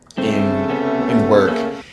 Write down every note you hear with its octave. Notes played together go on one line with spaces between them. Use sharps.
G2 C#3 A3 C4
C3 B3 C#4
A#3 C#4